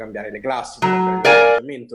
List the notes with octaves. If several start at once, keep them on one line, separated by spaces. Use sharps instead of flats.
F#3
A#4 D5 F5 G#5